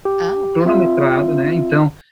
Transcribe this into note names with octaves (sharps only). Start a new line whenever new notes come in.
G4
C4 F4 E5